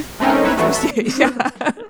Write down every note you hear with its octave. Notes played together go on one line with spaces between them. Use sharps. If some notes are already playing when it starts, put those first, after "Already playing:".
A3 C4 C#4 D#4 A#4
D#4 E4 B4 C#5 E5
E3 A3 B3 D4 F#4
A4 E5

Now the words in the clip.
把遗嘱写一下，